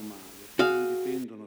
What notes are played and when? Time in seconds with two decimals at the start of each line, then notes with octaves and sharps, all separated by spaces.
0.59 F#4 G#4 F5